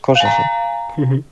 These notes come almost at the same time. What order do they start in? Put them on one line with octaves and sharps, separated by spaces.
F5 G#5 A#5